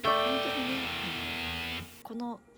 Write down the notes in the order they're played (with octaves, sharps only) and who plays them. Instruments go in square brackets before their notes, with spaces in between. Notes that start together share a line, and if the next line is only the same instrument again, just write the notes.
[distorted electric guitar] E2 G5 [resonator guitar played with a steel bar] A3 D5